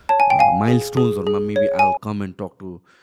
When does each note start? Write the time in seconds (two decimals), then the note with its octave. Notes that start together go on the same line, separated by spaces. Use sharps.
0.09 C#5 A5
0.20 G#5
0.30 G5
0.39 F5 G#5
0.68 G#4
0.97 G#4
1.27 G#4
1.56 C#5
1.79 G#5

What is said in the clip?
माइल स्टोन्सहरूमा maybe all come and talk to